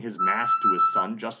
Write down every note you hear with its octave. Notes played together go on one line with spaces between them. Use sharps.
E6